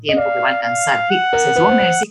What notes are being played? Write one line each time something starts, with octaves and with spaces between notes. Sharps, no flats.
D#5
D5 F5
F5
F#5
A#4
B4
C5
C5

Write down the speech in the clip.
tiempo que va a alcanzar? ¿Qué? O sea, si vos me decís